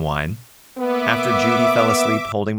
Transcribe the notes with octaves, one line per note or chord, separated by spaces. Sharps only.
A#3 B3 E5 D6